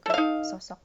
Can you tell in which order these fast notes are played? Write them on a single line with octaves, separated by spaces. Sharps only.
A4 E5 F5 D#4